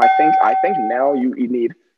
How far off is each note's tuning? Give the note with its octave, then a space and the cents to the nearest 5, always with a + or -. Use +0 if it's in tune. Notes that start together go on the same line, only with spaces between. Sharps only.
G5 -45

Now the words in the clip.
I think I think now you, need